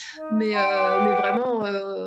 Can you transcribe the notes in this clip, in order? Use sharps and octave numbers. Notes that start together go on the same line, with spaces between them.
D#4
E5 F#5 G5 C6
B4 F#5 G5 D6